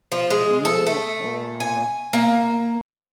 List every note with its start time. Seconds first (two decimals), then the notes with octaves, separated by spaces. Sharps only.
0.12 F3
0.30 G#3
0.65 A4
0.87 A3
1.60 G#5
2.13 A#3